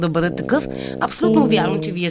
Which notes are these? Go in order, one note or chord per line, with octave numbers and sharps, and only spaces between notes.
C2
D#3 A3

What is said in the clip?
да бъда такъв, абсолютно вярвам, че вие